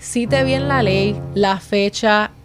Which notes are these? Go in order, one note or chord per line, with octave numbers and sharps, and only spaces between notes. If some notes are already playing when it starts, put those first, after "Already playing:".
F2 C#3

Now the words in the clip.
Cite bien la ley, la fecha,